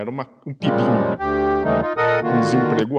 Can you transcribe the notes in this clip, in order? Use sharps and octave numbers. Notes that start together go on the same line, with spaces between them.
A#2 C#3 F3 G3 G#3
D2 G4
D#2 C#3 E3 G3 A3 D#4
D#4 F4
A#2 A4 A#4 D#5 F#5 D#6
D3 D#3 A#3 F4 F#4